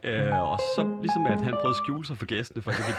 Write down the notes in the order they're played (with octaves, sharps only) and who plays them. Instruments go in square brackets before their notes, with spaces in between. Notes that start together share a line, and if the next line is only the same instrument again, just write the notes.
[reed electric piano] C#3
G#5
C5
G#3
G#5
G#3
D5
D6